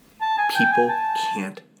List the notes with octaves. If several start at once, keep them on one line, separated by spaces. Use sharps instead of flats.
A5
G#5
G5
G#5
A5